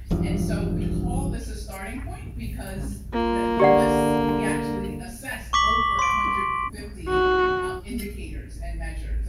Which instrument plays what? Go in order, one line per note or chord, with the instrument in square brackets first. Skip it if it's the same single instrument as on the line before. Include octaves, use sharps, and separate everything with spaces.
[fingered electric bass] E1 E2 G2 F3
[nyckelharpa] A#3 [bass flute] F4
[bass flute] D3 [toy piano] G4 D5 F#5
[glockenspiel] C#6 D6 B6 F#7
C6 D7
[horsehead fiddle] F#4